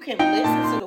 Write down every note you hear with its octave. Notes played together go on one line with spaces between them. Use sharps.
D#4 G5
A#2 A5
C6